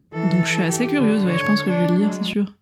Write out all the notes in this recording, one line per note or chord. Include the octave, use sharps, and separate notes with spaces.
E3 A4
G4
D3
C#5
D4
F#3 G#3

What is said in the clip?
donc je suis assez curieuse, ouais, je pense que je vais le lire, c'est sûr.